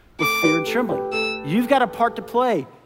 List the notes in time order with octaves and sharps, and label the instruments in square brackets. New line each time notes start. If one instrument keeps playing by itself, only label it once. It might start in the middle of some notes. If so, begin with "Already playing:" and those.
[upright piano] A3 [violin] D6
[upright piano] G4 B4
A3
G4 B4
[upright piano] A3 [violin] E6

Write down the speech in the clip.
with fear and trembling. You've got a part to play